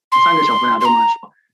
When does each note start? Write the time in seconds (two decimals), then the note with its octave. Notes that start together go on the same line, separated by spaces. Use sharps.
0.12 C6
0.81 C6
0.85 A#5